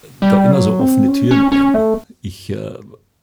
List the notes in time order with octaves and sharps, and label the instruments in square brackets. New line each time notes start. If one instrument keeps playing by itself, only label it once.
[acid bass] G3
F#3
C4
C#4
C#4
C#4
A3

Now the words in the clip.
da immer so offene Türen ein. Ich, äh,